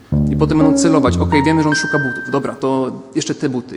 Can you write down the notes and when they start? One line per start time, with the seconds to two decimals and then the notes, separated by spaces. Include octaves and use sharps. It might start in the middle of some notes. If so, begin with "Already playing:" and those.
0.12 D2
0.61 C#4
1.07 F2
1.32 A#5
1.72 G6